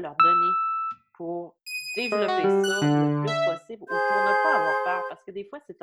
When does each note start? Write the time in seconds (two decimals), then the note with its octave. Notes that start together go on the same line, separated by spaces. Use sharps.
0.20 E6
1.66 D#7
2.12 G#3
2.28 F#4
2.44 G3
2.64 F#6
2.81 D3
3.27 E5
3.88 G#4 C5 C6 G6